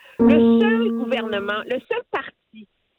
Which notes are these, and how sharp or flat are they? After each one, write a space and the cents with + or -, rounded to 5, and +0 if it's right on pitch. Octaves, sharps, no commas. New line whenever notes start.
A#3 -20